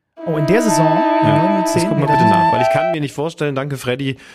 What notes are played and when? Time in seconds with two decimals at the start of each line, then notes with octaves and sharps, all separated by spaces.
0.23 D#4 E4
0.67 A5
2.06 E4 A5
2.56 E5 G5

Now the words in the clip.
Oh, in der Saison, ja. 9 und 10. Das guck mal nee, bitte nach, weil ich kann mir nicht vorstellen, danke Freddy,